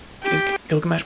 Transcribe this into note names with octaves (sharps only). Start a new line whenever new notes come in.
G4